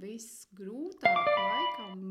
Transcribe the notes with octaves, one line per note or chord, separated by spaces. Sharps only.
F5
D6
D5
B5